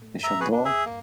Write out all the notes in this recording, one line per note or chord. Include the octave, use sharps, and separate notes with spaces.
E5 A#5
B3 F#4 G#4 B4
D4
G#4 E5
A#3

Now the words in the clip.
Еще до